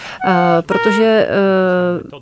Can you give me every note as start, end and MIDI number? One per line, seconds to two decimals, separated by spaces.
0.21 0.56 78
0.71 1.00 70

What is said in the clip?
Eh, protože